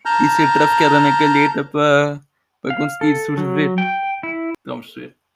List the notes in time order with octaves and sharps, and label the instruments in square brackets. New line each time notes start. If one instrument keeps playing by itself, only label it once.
[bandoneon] A5 A#5 F6 G6
[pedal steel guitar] F5
A4
F#3
G5
E4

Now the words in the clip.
e ser traficada na calheta para, para conseguir sobreviver. Estão a perceber?